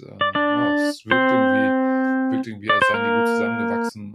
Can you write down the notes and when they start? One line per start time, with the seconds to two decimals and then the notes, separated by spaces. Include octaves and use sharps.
0.21 D5
0.35 D4 D5
1.11 C4 C5
2.69 D5
2.82 C5
2.94 A#3 A#4